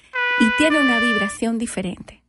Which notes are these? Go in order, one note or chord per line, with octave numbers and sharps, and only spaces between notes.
B4
D5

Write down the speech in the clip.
y tiene una vibración diferente.